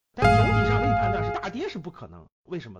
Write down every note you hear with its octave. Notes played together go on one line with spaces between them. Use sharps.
G#1 F#2 A2 G#4 F5